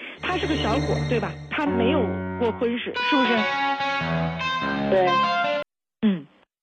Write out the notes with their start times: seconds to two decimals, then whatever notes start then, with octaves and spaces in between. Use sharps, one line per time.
0.14 D#2 D3 A#6 C7
1.66 F#2
2.97 B4
3.25 F#3
3.37 C#4
3.80 C#4
4.01 E2
4.41 C5
4.62 C#2
5.07 C5
5.23 F5
5.44 D4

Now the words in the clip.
他是个小伙，对吧？他没有过婚史，是不是？对，嗯。